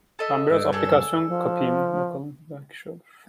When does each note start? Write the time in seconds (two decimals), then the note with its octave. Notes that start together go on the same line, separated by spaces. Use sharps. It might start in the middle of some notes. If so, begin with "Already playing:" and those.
0.19 A4 D#5 E5
0.73 D4 G#4 A4
1.28 F3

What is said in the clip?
Ben biraz ee, aplikasyon kapayım bakalım belki şey olur.